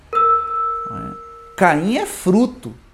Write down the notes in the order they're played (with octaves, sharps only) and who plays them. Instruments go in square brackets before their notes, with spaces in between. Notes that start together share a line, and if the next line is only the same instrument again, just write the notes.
[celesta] A#4 E6